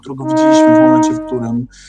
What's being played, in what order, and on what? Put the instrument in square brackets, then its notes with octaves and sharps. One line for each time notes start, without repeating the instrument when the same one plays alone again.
[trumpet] D#4